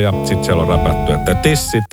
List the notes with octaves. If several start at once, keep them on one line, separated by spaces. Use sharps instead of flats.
C#2 A3
F1 D2 F#5
C4
G#5